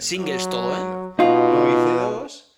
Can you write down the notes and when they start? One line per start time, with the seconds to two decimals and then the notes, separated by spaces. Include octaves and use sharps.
0.17 F#3
1.19 B2 D#4 F4 F#4